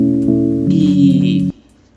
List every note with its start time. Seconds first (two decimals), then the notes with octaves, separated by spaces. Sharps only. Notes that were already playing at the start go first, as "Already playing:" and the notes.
Already playing: E2 B2 A3 C#4 E4
0.28 E2 B2 A3 C#4 E4
0.65 G2 D3 F#3 C#4
1.01 G2 D3 F#3 C#4